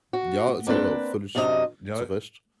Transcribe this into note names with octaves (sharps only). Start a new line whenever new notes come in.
F#4
A#3 C4 D4 B4
F#2 C3 D4 F#4 D#5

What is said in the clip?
Ja, ist auch völlig ja, zu Recht.